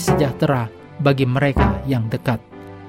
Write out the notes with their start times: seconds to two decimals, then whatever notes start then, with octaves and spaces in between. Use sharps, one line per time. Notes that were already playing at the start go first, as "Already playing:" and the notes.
0.07 C#2 C#3 F#3
1.57 C#2 C#3 G3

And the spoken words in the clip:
sejahtera bagi mereka yang dekat.